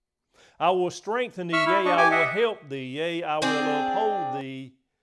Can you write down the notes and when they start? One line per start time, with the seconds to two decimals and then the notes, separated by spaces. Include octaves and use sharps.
1.53 E5 C#6 E6 F6
1.66 E4
1.85 D4 D#5 C#6
1.97 G4 G#5 D6
2.11 D#5 E5 F#5
3.42 C4 D4 G#4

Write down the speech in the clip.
I will strengthen thee, yea, I will help thee, yea, I will uphold thee